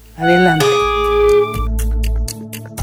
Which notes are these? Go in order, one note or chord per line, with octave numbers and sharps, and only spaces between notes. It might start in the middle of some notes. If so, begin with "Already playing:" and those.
F#5
G#4 D6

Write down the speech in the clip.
Adelante.